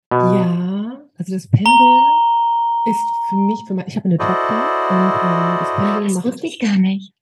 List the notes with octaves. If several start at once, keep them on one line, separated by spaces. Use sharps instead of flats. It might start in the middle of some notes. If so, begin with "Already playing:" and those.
B2
A#5 G7
E4 F#4 A4 C5 D5 D#5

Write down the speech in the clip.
ja, also das Pendeln ist für mich, für mein, ich habe eine Tochter und ähm, das Pendeln das macht. wusste ich gar nicht.